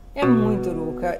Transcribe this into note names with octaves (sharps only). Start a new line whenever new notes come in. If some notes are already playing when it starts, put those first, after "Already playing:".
B2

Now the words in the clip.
É muito, Luca.